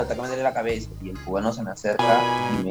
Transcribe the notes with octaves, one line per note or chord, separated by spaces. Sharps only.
B2 F4 A#4 D5 G#5 B5